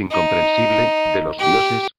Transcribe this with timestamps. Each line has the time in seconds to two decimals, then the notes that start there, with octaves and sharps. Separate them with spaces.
0.11 D#4
1.39 G4